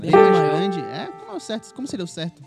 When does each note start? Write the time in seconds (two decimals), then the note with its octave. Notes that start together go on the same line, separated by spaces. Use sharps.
0.13 G4 A4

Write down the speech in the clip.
Bem, Bem mais, mais grande. É, como é o certo? Como seria o certo?